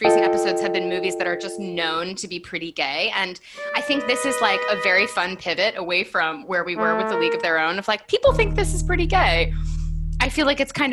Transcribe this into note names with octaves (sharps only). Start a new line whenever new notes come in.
F4 A4 D#5 G5
D5
B4 D#5
A3
A#4
D#1 D#2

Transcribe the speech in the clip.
recent episodes have been movies that are just known to be pretty gay and I think this is like a very fun pivot away from where we were with the League of Their Own of like people think this is pretty gay. I feel like it's kind